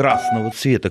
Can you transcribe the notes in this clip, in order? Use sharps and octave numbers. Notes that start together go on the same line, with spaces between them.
F#5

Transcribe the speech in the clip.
красного цвета